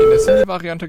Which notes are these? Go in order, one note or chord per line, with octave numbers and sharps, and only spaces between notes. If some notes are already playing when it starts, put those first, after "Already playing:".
Already playing: A4
C5